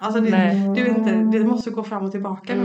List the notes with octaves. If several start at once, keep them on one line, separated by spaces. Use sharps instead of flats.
A3
G3
G3
A3